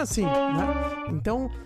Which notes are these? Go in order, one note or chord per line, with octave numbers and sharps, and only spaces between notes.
C#4 C#5
D4 D5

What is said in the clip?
assim, né? Então,